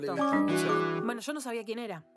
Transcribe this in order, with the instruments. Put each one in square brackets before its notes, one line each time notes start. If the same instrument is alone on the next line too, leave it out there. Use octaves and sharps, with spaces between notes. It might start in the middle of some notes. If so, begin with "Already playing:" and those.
[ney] C#4 [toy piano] D5 G#5 D6
[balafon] G3 D4
[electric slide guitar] E3 [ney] F#4
[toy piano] G#4 D6